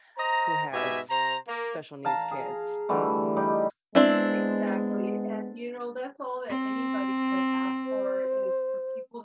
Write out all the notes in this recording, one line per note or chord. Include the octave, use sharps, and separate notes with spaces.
C5 D#5 A#5
G#2 B2 G4 E5 G#5
C3 C5 A#5
A#3
F5 A5 A#5
G#4
D3 E3 G3 A3
G3 D#4 G4
G#3 B3 C4 D4 E4
C4
C5